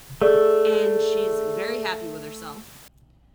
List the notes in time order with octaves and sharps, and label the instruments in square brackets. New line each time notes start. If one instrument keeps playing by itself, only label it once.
[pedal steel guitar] A3 [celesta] G#4 A4 D5